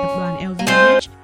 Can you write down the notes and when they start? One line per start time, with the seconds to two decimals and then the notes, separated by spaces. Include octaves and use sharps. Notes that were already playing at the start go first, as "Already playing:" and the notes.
Already playing: C#4
0.59 A#3
0.67 G#3 C4 F4 C5